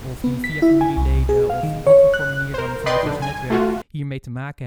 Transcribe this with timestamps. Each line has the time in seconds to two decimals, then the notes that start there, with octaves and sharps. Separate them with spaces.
0.24 B3
0.44 B6
0.62 E4
0.81 G#5
0.97 C2
1.29 G#4
1.50 F5
1.63 D#3
1.87 C#5
2.14 F#6
2.54 A#4 C5
2.86 B4 D5 D#5 G5 C6
3.03 B1 D3
3.22 G#5
3.50 A3 F4 F#4